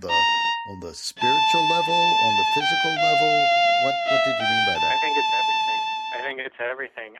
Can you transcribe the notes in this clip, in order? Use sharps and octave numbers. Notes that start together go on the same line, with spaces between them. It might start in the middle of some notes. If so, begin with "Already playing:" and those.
A#5
A5
A5
G5
F5
E5
G5
A5